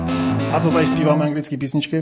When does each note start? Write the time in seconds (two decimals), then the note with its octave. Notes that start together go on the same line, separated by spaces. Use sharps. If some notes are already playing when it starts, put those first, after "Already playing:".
Already playing: E2
0.08 E3 C4
0.29 A2
0.39 C#4
0.50 E3
0.70 E3 C4
0.91 E3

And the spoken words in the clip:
A to tady zpíváme anglické písničky.